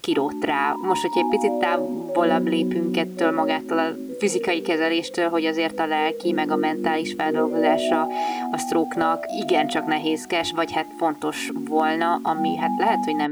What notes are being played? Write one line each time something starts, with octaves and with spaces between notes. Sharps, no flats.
A3 D4 F#4 A5
A#5
B5
A#5
A#5
B3 D#4 F#4 G#5
F5
D5
C#5
C#5
F#3 B3 D#4 F#4 C5
A3 C4 D#4 F#4 C#5
B4
G3 B3 D4 C5
A#4
G4
G4
B4
C5
G#3 C4 D#4 C5
B4
A#4
G3 B3 D4 F4 C5
A#4
B3 D#4 F#4 A#4
C5
D5
E5
E5
G5
G#5
G#5
B3 E4 F#5
G5
G5
D5
E5
G3 B3 D#4 F#4 F5
E5
F5
F#5
A5
A5
A3 D4 F4 G#5
A#3 C#4 F#4
G3 B3 E4 G5
G#5
G#5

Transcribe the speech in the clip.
kirótt rá. Most, hogyha egy picit távolabb lépünk ettől magától a fizikai kezeléstől, hogy azért a lelki, meg a mentális feldolgozása a stroke igen csak nehézkes, vagy hát fontos volna, ami hát lehet, hogy nem